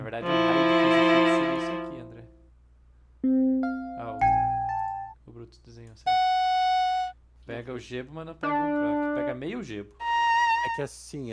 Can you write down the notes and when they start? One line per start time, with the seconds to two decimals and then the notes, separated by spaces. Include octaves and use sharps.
0.24 F3 E4
3.24 C4
3.63 F5
4.21 A#1 G5 G#5
4.69 A5
6.07 F#5
8.43 D4
10.03 A#5